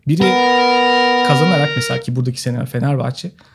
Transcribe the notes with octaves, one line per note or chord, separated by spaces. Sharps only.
B3 A#4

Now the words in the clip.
Biri kazanarak mesela ki buradaki sene Fenerbahçe